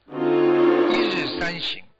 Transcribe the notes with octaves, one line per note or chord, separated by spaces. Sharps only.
D3 C4 D#4 F4 F#4 C#5